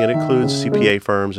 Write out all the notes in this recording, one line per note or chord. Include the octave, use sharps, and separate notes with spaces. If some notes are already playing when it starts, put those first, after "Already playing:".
Already playing: E5
D#3
C#3
G#3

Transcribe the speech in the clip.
It includes CPA firms.